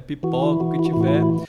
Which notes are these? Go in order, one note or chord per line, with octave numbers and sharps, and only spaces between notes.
E3 F#4
E4
E3 F#4
E4
F#4
E4
A2 F#4
E4
F#4
E4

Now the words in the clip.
Pipoca, o que tiver.